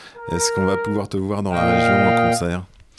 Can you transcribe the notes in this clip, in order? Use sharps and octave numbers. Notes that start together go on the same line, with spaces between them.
A#4
A#2 D#5 F5 G5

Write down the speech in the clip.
Est-ce qu'on va pouvoir te voir dans la région en concert?